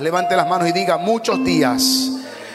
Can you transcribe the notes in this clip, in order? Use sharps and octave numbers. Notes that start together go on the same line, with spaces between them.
F5
C4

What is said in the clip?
Levante las manos y diga muchos días.